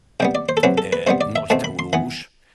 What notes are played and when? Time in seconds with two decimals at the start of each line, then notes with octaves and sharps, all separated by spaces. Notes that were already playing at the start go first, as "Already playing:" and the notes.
0.20 C3 G3 B3 G5
0.35 D5
0.49 C5
0.57 A4
0.63 C3 F#3 C4 B4
0.78 A4
0.93 B4
1.07 C3 G3 B3 C5
1.21 D5
1.36 E5
1.50 B2 A3 C4 A5
1.64 B5
1.79 C6
1.93 E3 B3 B5